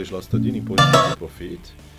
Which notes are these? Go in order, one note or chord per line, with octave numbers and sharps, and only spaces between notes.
A#2 A3 C#4
C#3 E3 A#3 D5 F5
C#5 E5